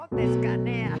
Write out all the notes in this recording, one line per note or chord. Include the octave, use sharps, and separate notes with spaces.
B1 B2 F#3 A3
D#3